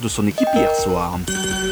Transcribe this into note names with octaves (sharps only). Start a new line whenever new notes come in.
D#5
G5
A#4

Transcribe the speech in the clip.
de son équipe hier soir.